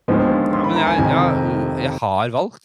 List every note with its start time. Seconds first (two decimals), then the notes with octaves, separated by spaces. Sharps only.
0.08 D#2 D3 F3 G#3 B3
0.53 C6
0.64 B5
0.76 A#5
0.87 G#5
0.98 F2 C3 D#3